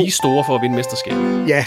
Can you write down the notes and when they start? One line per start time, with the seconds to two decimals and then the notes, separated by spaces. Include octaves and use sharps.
0.20 G5 A5
0.73 C5
1.10 G3 B3 F4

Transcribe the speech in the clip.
lige store for at vinde mesterskabet? Ja.